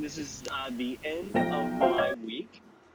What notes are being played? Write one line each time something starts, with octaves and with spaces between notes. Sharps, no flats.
B1 F3 G5 A#6
F4 F#4 C5 E5 F5 G5
C#5 D#5 D6 G#6